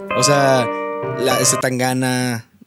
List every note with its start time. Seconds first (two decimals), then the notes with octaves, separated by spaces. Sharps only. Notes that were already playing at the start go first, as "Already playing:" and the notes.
Already playing: G3
0.11 C5 D#5
0.24 D4
0.37 A#4 D5
0.63 D4
1.03 C3
1.31 D5
1.42 C3 C5 D#5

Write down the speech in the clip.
O sea, la Zetangana,